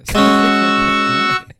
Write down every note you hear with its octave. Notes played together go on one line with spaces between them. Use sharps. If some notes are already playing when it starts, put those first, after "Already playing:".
G#3 C#4 F#4 C#6 E6